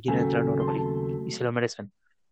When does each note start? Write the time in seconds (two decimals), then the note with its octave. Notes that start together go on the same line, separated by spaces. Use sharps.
0.08 D#2 C#3 F#3 A3 C4 G#5
0.60 C6
0.68 A5